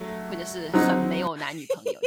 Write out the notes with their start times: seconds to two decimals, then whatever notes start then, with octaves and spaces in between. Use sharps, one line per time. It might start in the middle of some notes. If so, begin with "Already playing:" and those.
Already playing: F#3 A3
0.74 F#3 C4 D#4